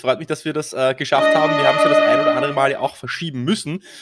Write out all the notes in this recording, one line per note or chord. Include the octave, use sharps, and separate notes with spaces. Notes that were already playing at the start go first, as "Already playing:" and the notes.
D4 D#5